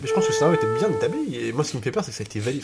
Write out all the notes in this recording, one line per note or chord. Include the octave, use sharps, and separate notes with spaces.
A4